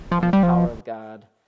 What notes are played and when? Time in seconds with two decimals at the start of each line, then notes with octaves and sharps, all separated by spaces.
0.12 F3
0.23 F3
0.33 G3
0.43 F3